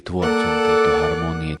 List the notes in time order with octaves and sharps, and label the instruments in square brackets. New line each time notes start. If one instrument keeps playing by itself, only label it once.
[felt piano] A#3 [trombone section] A4 [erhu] D5 [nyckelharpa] F#5